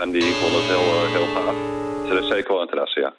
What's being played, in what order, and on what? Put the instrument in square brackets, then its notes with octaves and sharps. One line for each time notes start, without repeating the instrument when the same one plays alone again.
[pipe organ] D4 G#4 [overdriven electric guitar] A4 C#5